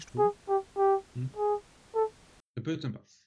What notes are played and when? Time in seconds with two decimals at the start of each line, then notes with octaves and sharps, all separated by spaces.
0.19 G#4
0.48 G4
0.77 G4
1.37 G#4
1.95 A4